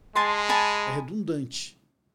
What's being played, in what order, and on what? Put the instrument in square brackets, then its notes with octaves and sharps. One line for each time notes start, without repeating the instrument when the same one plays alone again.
[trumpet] G#3 [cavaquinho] G#5 A5 C6
[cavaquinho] G#5 A5 B5